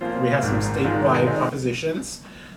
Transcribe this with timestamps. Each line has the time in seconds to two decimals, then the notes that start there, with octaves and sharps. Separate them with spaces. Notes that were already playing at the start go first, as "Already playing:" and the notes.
0.01 A#2 F3 A#3 F4 C5
0.42 G#1 G#2 D#3 A#3
0.84 G#2 D#3 G#3 F4 A#4
1.27 C3 G#3 C4 D#4